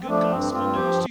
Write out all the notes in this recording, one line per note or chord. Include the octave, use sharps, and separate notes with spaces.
C4
F3 A3 D4
G2 C4
G2 C4 F4
F3 G4 C5